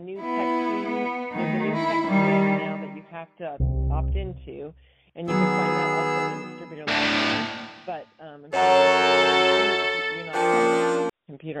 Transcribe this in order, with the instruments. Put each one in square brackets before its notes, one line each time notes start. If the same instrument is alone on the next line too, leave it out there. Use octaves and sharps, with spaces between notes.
[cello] B3 E4
B3
D#3 A3
E4
D#3 G3
[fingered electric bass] C2
[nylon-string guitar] D#3 F#3 [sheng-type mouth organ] B3 G#4 E6
[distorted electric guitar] D2 A2
[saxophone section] F#2 [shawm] A4 [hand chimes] C#5 F#5 A#5
[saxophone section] F3 D4 [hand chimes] A#4 G5 C#7
[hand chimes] A#3 C#4 A#4